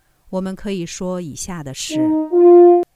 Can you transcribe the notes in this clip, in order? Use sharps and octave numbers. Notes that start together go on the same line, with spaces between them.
D#4
F4